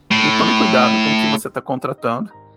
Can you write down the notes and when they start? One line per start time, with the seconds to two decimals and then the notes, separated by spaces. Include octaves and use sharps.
0.11 A2